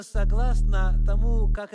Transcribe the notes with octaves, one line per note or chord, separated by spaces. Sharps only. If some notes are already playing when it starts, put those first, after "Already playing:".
D#1